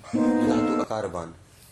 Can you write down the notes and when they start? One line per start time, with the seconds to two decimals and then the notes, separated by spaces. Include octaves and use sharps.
0.13 A#3 B3 D#4 C5
0.45 D#4 A4 F5